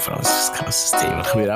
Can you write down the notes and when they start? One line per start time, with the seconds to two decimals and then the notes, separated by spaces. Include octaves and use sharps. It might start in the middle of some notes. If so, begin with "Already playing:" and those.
Already playing: E3
0.25 C4 D#4 F#4
0.59 E3
0.93 C4 D#4 F#4
1.26 F#3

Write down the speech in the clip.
Vor allem ist das ein krasses Thema. Ich würde